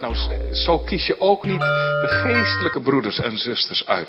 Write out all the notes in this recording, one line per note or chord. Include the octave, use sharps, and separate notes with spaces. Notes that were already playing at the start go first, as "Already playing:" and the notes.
A#1
D3
D5 D#6 F6
G2 G6
C6 G6 A#6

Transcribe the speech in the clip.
Nou, zo kies je ook niet de geestelijke broeders en zusters uit.